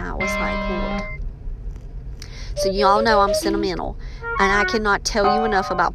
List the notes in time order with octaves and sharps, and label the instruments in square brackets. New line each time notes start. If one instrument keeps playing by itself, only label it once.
[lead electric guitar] G3 [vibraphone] D#5 C6 E6 [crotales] C7
[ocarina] D5
C#5
C#5
D5
D#5
E4
[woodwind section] A#4
C#6
F#4
[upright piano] D5 F#5 G5 C6 D#6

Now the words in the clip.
I was like, Lord, so, you all know I'm sentimental. And I cannot tell you enough about